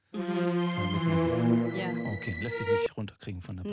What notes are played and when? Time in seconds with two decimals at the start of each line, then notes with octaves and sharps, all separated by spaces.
0.12 F3
0.51 C6
0.89 E3
1.22 A#2
1.60 B6
1.99 B6
2.47 A#4